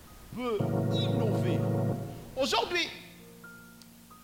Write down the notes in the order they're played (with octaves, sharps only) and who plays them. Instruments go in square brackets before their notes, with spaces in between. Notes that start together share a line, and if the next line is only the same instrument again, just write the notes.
[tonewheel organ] A2 C#3 E3 F#3 A#3